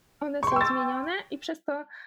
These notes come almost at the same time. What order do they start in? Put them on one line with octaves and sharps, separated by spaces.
C#6 C6 G5 E6 A6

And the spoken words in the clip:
One są zmienione i przez to